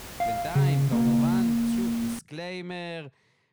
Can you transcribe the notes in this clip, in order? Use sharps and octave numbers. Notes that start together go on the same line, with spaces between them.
F5
C#3
A#3